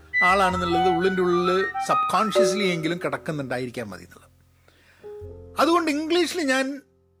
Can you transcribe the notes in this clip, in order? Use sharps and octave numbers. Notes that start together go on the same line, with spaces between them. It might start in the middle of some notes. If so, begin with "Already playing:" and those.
B6
A#5
E6
F#5
F#6
D6
E6
A#6
G5
D#6
E6
F#4 D5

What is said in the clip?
ആളാണെന്നുള്ളത് ഉള്ളിന്റെ ഉള്ളിൽ സബ് കോൺഷ്യസ്ലി എങ്കിലും കിടക്കുന്നുണ്ടായിരിക്കാൻ മതി എന്നുള്ളത്. അതുകൊണ്ട് ഇംഗ്ലീഷിൽ ഞാൻ